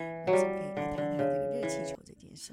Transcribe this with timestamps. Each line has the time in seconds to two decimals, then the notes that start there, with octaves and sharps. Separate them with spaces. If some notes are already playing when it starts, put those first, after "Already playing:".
Already playing: E3
0.27 F#3
0.33 G3
0.77 D3
0.98 D3
1.19 C#3
1.63 E3